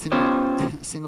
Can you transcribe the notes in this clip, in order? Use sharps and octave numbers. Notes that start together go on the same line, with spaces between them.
B3 C#4 F4 G4 C5 C#5